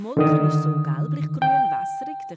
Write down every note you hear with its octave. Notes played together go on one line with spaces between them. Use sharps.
D3 D#3 D#6
G5